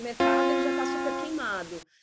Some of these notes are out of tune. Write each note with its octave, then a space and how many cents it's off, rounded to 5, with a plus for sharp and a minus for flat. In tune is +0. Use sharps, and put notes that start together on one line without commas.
C#4 -45 F4 +0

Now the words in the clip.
o mercado ele já está super queimado.